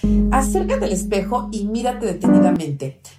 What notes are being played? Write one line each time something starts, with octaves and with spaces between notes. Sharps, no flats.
G1 G#3
G3 B3 D4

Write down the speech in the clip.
Acércate al espejo y mírate detenidamente.